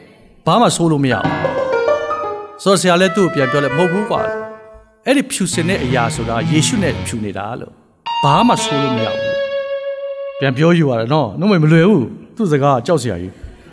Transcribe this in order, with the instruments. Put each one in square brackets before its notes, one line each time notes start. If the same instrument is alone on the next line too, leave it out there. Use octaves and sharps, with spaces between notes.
[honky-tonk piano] F#6
G#1
C5
C5
A#4
D5
D#6
G#4
[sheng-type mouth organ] E5
E5
D5
B4
A#3
A3
[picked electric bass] A#2
D#2
D#3
B1
E3
B2
D#2
F#2
[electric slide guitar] A#5
A3
C#5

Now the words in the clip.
ဘာမှဆိုးလို့မရဘူးဆိုတော့ဆရာလည်းသူ့ကိုပြန်ပြောလဲမဟုတ်ဘူးကွာလို့အဲ့ဒီဖြူစင်တဲ့အရာဆိုတာယေရှုနဲ့ဖြူနေတာလို့ဘာမှဆိုးလို့မရဘူးလို့ပြန်ပြောယူရတယ်နော်နှုတ်မမလွယ်ဘူးသူ့စကားကြောက်စရာကြီး